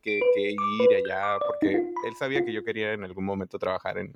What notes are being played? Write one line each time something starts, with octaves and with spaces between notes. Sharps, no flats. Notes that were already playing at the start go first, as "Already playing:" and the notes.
D7
B4
D6
B4
G6
D6
D5
D#4
F4
B5
F4